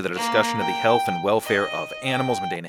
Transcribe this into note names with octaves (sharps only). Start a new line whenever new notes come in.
A#3
G5
D#5
G5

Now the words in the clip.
the discussion of the health and welfare of animals. I'm Dana